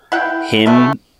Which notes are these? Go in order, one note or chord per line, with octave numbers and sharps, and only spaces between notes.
E4 F#5 G5
E3 A3 B3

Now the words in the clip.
him